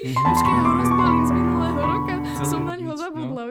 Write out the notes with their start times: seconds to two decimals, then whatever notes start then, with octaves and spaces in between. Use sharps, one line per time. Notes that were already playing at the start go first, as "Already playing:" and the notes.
0.16 C6
0.25 E2 A5 B5
0.37 C6
0.45 B5 C#6
0.52 B2
0.65 C6 D6
0.78 B2
0.85 D6
0.91 C#6
0.99 C6
1.04 E2 B5 C#6
1.30 E2
1.56 B2
1.83 D3 B5 C#6
2.09 D3
2.36 D3